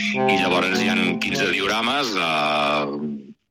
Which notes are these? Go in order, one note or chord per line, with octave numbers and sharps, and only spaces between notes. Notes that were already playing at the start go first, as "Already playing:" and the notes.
Already playing: G#3
C3
B2 A3
C3
C#3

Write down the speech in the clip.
i llavors hi han 15 diorames, eh,